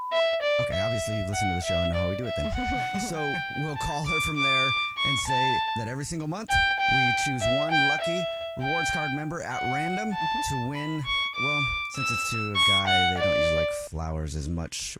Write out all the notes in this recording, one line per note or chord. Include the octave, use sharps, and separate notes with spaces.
E5
D5
E5
F#5
E5
D5
E5
F#5
G5
A5
D6
D6
C#6
A5
G5
G5
E5
G5
E5
G5
F#5
A5
B5
C#6
D6
E6
C#6
F#5
D5